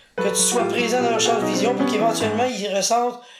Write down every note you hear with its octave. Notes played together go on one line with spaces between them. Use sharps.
F#3 A4 B4
F#3
F#4
A2 F4 G4
F#3
B2 F4 G4
B2 A4
F#4 G#4
B2 D#4
C4 D4
G3
G3 B3 C#4
E3
G#2